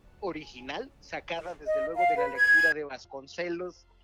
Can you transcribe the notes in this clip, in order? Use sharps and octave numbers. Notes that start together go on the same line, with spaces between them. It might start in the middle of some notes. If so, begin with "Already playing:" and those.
D#5
F5
B4
G#6